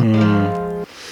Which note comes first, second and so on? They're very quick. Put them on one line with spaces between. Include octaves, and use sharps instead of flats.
G#3 F4 F3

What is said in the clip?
Hmm.